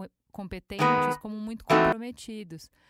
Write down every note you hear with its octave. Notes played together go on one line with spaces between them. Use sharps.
D#3 G#3 B3
E3 A3 C4 D#4 F#4